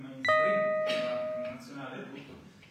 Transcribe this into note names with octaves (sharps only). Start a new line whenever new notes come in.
D#5 B6